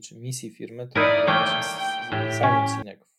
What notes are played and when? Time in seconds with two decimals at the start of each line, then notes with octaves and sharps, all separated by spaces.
0.95 D#4 E4 A#4 D5 D#6
1.27 A3 A#3 C#5 G5
1.78 G5
2.12 A2 G4
2.43 C#4